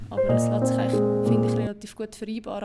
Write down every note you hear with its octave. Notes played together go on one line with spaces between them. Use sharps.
C5
A#2 D#5
C4
G#3
A#2